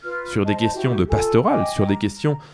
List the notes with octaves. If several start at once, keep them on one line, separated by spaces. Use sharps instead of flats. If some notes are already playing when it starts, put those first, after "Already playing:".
F4 B4 F6
C5 D#5 A5
E4 F#4 G4
F4 A4 G#5
D#5 G5 G#5 D6
A#5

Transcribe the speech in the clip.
sur des questions de pastoral, sur des questions